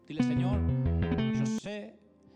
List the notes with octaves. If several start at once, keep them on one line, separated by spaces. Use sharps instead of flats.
C3 B3
C3
E2
C3
E2
E2
B3
C3 A3
C3